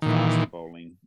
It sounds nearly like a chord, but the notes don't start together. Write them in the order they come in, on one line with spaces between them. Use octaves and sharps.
D#3 A#2 E3